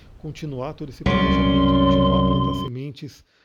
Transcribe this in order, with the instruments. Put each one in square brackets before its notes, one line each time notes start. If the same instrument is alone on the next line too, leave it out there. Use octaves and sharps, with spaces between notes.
[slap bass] C2 [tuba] F#2 [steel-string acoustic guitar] C#4 D5 [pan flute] C6